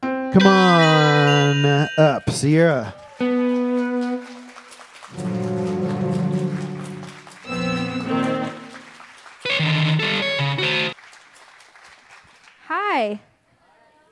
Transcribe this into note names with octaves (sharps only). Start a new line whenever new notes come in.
C4
B4 G6
A#6 D#7 F#7
F7
B3
G2 A#2 D3 F3 F#3
A#1 F2 B3 C4 E6
A#2 D#3 C4
B4 C#5
D3 D#3
G3 A4
C#5
C#3
F#4 C5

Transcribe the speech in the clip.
Come on up, Sierra. Hi.